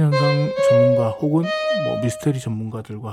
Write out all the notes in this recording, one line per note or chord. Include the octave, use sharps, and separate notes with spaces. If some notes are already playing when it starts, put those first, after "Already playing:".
C5
C#5
D#5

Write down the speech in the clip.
현상 전문가 혹은 뭐 미스테리 전문가들과